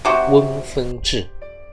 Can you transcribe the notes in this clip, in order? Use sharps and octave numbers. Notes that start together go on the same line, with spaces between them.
C3 F#4 G4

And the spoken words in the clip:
温风至。